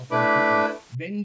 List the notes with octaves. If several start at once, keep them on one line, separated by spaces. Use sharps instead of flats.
A3 D4 E4 B4 B5 D6